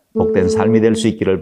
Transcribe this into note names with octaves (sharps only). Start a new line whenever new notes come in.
A3